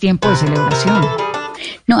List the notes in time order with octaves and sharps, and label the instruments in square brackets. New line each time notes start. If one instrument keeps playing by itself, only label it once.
[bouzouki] C3 B4
C3
B4
C3 A#4
A#4
E3
A4
G3 G#4
D4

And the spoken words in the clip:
tiempo de celebración. No,